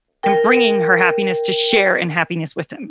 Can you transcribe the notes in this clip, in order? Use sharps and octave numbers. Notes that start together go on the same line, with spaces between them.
A#4 G5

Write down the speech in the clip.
and bringing her happiness to share in happiness with him.